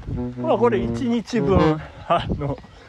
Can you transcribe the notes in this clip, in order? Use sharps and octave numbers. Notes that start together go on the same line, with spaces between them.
B2
B2
A#2
C#3
D#3